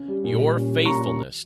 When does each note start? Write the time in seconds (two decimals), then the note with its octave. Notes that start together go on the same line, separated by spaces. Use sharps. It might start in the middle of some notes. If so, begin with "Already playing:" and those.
Already playing: C#3 C#4
0.08 G3
0.24 A#2
0.39 G3
0.55 C#4
0.70 G3
0.85 A#2 A#5 C#6
1.02 G3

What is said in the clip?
your faithfulness